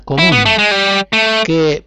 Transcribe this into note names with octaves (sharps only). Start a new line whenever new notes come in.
E4
B3
A3
G#3
G3
A3